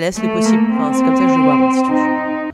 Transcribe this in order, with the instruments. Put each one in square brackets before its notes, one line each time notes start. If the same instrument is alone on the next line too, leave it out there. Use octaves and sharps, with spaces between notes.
[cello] A3
A#3
C4
D#4